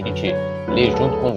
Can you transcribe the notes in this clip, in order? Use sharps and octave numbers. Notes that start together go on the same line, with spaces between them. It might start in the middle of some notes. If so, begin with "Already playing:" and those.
Already playing: F#2 D3 F#3 B4
C#5
D2 D3 F#3 B4
G#4
A4
G#4
A4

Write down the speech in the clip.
gente ler junto com